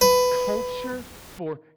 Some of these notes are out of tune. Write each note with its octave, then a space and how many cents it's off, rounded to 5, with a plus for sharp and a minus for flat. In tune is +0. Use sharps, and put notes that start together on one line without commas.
B4 +15